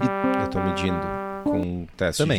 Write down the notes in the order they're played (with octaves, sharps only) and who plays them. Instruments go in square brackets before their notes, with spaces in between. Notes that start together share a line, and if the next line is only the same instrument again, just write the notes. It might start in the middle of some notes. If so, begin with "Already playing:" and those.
Already playing: [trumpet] G3
[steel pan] C4
[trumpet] G3
G3
[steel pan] D4